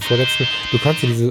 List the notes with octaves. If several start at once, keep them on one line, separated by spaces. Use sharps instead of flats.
D#4 C5